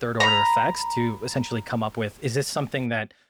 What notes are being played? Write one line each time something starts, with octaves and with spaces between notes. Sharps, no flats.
A#5 B5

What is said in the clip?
third order effects to essentially come up with is this something that